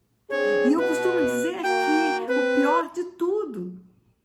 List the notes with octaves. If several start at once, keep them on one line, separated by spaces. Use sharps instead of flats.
C4 D4 G#4 C#5
B2 B4
A#3 F#4 G5
C4 B4